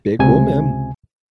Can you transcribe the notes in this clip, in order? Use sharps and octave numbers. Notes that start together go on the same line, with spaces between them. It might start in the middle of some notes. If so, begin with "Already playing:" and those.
C#2 C3 G#5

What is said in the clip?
Pegou mesmo.